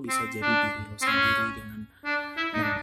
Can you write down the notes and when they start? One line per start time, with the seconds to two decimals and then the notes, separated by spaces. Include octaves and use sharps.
0.08 C4
0.42 D4
1.02 C4
1.07 C#4
2.05 D4
2.37 E4
2.53 D#4
2.62 D4